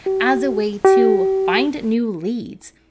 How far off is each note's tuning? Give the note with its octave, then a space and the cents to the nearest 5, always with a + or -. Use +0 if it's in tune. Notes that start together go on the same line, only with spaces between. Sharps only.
G4 -40
G4 -35